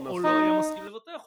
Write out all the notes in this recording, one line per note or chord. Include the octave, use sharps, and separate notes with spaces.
D#4